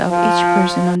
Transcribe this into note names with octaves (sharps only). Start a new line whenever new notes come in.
F3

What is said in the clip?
of each person on